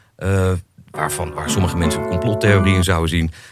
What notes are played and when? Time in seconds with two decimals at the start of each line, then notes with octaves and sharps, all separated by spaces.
0.94 D2 G5
1.46 B2 D3 A3 C#4
1.83 A2 E4 F#4 A4 A5 C6
2.46 G3 C6 D6 F#6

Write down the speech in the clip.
Uh, waarvan, waar sommige mensen een complottheorie in zouden zien.